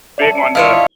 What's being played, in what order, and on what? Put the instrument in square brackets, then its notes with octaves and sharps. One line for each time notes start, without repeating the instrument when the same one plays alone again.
[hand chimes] D5 E5 A5
[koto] E4 F4 C#5 [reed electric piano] D#5 F5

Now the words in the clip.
big on the